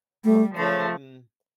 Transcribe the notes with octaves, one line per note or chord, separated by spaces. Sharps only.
G3 A3
F3 A3